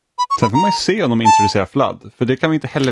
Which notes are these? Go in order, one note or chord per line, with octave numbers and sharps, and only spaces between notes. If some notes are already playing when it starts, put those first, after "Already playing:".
B5
C#6
B5
A#5
A5